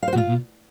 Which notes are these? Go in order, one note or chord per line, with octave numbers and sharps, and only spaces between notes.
F5
C5
F#4
F4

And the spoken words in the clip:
Mhm.